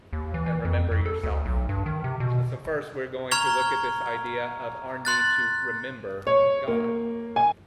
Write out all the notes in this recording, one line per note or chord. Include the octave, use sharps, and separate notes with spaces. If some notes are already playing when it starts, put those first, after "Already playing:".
D#2
E3
E3
F2
F2
A4
D2
B1
G2
D#3
C3
B2
A#5 C#6 F6 G#6 F7 G7
C6 F#6 A6
C#5
A#3
G#5